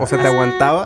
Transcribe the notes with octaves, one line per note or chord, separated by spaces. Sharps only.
F#4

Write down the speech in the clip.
O sea, ¿te aguantaba?